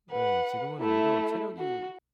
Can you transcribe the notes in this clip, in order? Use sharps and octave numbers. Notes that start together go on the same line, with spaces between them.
B4 F#5
A3 E4
F#4